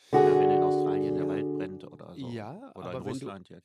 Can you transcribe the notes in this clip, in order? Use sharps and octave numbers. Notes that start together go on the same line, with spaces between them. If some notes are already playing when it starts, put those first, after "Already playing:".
D3 F#4 G#4